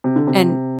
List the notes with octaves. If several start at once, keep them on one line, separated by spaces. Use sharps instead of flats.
C3
D3
C3